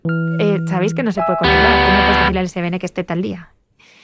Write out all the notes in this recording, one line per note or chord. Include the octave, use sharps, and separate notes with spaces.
E3 F6
E5 G#5 E6
D2 G3 B3 G4